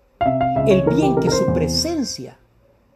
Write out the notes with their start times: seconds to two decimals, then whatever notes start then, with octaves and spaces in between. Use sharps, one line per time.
0.21 F5
0.25 C3 E5
0.41 F5
0.55 C#2 E5
0.71 C#5
0.86 E3 A#4
1.02 G4
1.17 C3 A#4
1.27 A#4
1.32 C5
1.48 E2